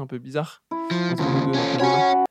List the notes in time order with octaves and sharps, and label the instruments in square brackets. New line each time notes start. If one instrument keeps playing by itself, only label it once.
[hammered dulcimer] E4
[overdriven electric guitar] F3
[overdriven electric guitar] D#2 C#3 [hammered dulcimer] F3
[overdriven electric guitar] C#4 A4
[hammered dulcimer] C#4 F#4 B5 [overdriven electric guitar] C#5 G#5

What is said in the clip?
un peu bizarre entre nous deux, un peu gênant.